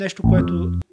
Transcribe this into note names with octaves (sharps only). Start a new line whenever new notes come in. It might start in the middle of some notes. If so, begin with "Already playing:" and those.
A1
F2